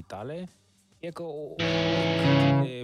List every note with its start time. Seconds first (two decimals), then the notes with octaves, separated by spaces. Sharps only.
1.60 G#2 E3 C#4
2.25 C#3